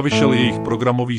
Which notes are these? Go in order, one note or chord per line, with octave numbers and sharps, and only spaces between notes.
A2 A3
E3